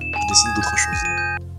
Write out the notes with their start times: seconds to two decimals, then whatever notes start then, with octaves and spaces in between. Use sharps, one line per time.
0.01 E7
0.16 G#5
0.31 D#6
0.46 G#6
0.62 G6
0.77 A#6
0.93 D#7
1.05 D#7
1.18 G6